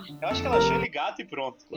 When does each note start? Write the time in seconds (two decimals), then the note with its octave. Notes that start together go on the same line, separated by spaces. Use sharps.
0.09 D3
0.30 F2 A4
0.52 F1 A#4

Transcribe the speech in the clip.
Eu acho que ela achou ele gato e pronto.